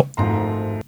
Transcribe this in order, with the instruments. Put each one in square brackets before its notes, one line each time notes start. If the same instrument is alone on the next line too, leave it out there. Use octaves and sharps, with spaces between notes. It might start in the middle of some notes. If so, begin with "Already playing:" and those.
[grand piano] G#1 G#2 F3 A3 A#5 C6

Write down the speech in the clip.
はい